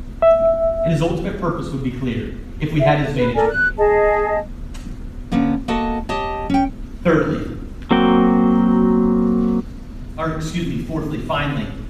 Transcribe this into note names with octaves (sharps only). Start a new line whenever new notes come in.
E5
E5
B4
A4 A#4 D5 G#5
F#6
G#4 D#5 A5
D3 A#3 B3 C#4
A#3 F#4 A4 D#5 A5
G4 C#5 D#5 A5
C#4 G5
F#3 A#3 C4 F#4 G5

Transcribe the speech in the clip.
and his ultimate purpose would be clear if we had his vantage point. Thirdly, or excuse me, fourthly, finally,